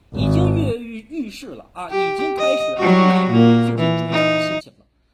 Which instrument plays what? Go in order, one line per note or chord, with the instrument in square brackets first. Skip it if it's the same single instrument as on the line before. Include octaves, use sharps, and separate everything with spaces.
[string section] G#1
[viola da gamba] G4
D#5
F#3 G3 F#4
A#2 A#3
E3
D#4